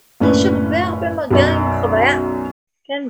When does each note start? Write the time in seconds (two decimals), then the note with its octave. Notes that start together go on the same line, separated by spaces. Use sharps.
0.20 F#1 A2 C#4 D4 B4
1.31 B1 F#2 D5